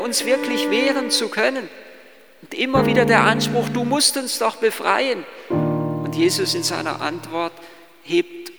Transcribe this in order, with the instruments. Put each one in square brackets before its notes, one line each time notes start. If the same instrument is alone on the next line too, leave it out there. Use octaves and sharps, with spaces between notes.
[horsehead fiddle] D4 B4
[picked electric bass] D3 G#3 A#3
[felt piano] A#2 D#3 D4 F4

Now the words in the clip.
uns wirklich wehren zu können. Und immer wieder der Anspruch, du musst uns doch befreien. Und Jesus in seiner Antwort hebt